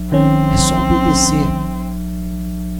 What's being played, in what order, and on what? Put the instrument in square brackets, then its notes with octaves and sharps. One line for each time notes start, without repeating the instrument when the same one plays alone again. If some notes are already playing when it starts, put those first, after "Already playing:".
[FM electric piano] D#3 C#4 [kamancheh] C4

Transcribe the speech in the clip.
É só obedecer.